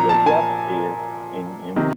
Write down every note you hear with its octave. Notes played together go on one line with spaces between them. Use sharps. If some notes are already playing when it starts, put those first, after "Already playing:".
Already playing: A#2 F3 A#5
A5
G#5
C3 D#3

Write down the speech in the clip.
le decía, en, en, el